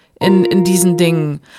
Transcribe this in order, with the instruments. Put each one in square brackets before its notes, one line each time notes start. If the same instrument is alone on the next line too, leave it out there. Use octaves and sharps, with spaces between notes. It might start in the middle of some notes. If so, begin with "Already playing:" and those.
[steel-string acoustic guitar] F4 A#4 F5 A#5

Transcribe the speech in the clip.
in, in diesen Dingen.